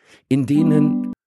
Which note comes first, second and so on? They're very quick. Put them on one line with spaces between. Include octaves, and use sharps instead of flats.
G3 B3 D4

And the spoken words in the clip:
in denen